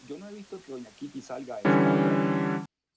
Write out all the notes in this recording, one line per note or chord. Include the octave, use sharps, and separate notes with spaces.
D3 E3 G3 C#4